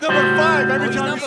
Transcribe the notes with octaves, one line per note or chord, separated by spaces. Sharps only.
C#2 A2 G3 F#4 C5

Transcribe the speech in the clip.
number five every Oh, he's time number